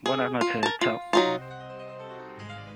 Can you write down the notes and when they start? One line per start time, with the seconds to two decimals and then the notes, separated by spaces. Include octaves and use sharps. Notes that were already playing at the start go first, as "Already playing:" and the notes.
0.06 G#4
0.41 F4
0.63 A#4 A5
0.81 F4
1.13 F#3 D#4 F4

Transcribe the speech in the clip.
Buenas noches. Chao.